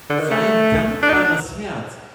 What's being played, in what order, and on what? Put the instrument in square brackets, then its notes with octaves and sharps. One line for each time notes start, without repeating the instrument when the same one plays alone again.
[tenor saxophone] D3
D#3
A3
D4
D#4
D4
D4